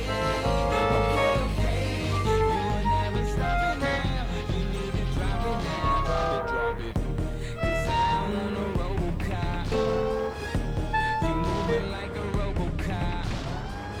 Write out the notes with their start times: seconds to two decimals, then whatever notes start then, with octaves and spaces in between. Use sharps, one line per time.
0.07 A4 C5 E5
0.42 A#3 C#4
0.72 A4
1.17 C#5
2.12 D6
2.25 A4
2.54 G#5
2.84 A#5
3.10 G#4
3.41 F5
3.80 C#4
5.28 A3 A#3
5.67 D#4 E4 C#5 C#6
6.05 G4 B4 D#5 E5 G5
6.42 A#4
7.57 E5
7.90 A#5
8.24 G#3
9.72 A3 C4
10.94 A5
11.23 E4
11.68 A#4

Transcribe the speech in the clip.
drop it